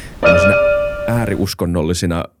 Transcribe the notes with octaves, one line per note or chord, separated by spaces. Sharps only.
D5 F6 D#7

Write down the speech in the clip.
tämmöisinä ääriuskonnollisina